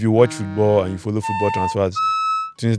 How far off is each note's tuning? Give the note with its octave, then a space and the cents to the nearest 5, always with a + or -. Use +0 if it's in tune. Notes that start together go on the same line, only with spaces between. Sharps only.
D#3 +15
A5 +30
E6 -25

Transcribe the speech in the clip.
you watch football and you follow football transfers, things